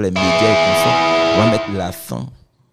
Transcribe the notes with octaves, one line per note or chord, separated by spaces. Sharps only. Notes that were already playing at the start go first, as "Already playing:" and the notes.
E4 G#4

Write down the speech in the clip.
les médias et consorts, on va mettre l'accent